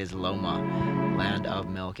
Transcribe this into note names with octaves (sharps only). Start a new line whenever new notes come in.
C#3 F#3 A3 E4